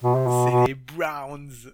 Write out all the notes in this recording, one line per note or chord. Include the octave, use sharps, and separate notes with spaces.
B2
C3
B2
B2